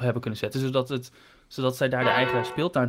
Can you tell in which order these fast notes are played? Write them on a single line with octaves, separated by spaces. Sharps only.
A3 B4 F#4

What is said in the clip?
hebben kunnen zetten. Zodat, het, zodat zij daar de eigen speeltuin